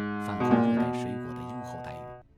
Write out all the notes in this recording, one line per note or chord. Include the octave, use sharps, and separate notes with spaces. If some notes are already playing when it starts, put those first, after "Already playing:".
Already playing: G#2
B2
A#2
B2